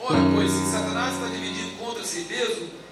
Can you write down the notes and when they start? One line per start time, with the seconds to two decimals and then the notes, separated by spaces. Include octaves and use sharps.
0.10 F#2 D#3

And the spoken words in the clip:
Ora, pois, se Satanás está dividido contra si mesmo,